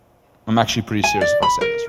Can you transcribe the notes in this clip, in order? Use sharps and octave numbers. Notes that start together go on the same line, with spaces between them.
G#5
D5
B5
A#4